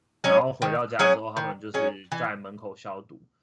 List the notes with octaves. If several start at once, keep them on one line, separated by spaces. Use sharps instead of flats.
F#3 C#4 G#4
D#3
F#3 C#4 G#4
D#3
F#3 C#4 G#4
E3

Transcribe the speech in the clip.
然后回到家之后，他们就是在门口消毒，